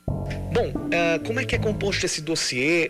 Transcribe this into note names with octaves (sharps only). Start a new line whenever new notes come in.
F#1
D4
A2
G#1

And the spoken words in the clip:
Bom, uh, como é que é composto esse dossiê?